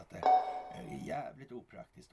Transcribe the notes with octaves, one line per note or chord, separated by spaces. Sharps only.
C#5 F#5